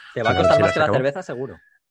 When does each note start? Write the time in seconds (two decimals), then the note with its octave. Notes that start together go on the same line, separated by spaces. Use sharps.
0.25 F#5
0.44 E5
0.63 E5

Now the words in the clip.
Te va a costar más que la cerveza, seguro.